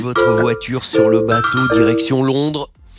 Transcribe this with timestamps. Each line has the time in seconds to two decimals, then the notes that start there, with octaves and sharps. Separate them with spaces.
0.16 F4 A4 C5 D6 F6
0.93 E4 A4 C5
1.32 E6 G6
1.44 D6 F6
1.57 D6 F6
1.70 E4 A#4 D5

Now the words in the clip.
votre voiture sur le bateau direction Londres,